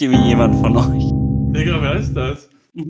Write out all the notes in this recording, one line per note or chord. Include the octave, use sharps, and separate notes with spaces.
D#1 C#2 G#2 C4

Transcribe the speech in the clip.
die jemand von euch? Digga, wer ist das?